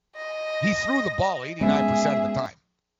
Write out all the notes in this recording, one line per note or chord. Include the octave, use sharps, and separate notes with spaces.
D#5
G#3 B3 C#4 G#4 E5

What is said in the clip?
He threw the ball 89% of the time.